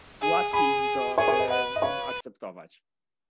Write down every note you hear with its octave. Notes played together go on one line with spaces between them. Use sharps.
G#4
G#4 G#5 B5
G#4 A#4 C#5
A#4 C#5
B4 D#5
B4 D#5 F#5
D#5
B4 C#5 F5